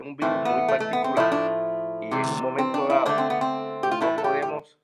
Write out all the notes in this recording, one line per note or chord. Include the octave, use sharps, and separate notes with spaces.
A2 E3 A3 C4
B3
A3
A3
B3
C4
A2 F3 A3 E4
D4
C3 E3 G3
C4
D4
E4
D3 A3 D4
C4
B3
C4
G4
F4
A2 E3 A3 E4
A4
G4
G4